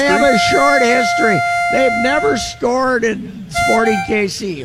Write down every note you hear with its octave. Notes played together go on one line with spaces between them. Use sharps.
F5
F5
G5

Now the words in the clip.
They have a short history. They've never scored in Sporting KC.